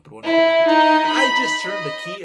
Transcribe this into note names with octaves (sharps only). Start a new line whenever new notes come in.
E4
D#4
B5
D#5